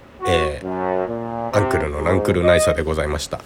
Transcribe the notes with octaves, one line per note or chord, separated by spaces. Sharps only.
F#4
F#2
A#2
C3
G#2
D#5